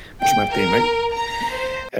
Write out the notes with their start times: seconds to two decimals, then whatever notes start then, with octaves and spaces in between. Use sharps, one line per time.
0.21 G5
0.51 A#4
1.14 A#5
1.53 C5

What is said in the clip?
Most már tényleg.